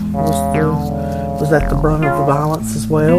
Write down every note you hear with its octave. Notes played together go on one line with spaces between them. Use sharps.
C#3
D3
C#3
F1
C#3 F4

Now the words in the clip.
was the was at the brunt of the violence as well.